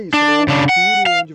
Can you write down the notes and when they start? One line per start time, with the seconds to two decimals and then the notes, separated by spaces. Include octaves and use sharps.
0.14 D4
0.48 C#3 D4
0.69 F#5
1.06 F5